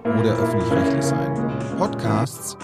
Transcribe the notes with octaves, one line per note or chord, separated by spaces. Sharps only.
A#2 A#3 E4
A#2 A#3 E4
C#3 E3 A#3 C#4
C#3 E3 A#3 C#4
A#2 G#3 C#4
A#2 G#3 C#4
C#3 E3 A#3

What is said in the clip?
oder öffentlich-rechtlich sein. Podcasts